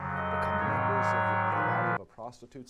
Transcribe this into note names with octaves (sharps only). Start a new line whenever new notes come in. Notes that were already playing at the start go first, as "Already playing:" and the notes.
Already playing: F2 C#3 F#3
D#5
G#2 D#3 F#3 C#5
A#2 F3 B4